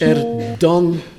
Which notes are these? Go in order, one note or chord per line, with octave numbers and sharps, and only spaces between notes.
A#3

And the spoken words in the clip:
er dan